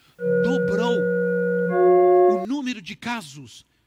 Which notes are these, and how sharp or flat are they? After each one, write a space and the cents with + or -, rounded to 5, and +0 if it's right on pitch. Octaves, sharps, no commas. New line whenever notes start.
F3 +45 B4 -45
F#4 -30 C#5 +0 F5 +0